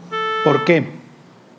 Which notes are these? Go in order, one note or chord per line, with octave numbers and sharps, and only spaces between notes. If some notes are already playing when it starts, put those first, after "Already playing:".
A4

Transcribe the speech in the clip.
¿Por qué?